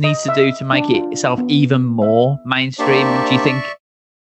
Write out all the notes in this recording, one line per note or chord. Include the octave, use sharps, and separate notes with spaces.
D#5
E5
D4
F4
B3
E5
A#3 D4 G4 C5 D5 E5 C#6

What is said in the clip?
needs to do to make it itself even more mainstream? And do you think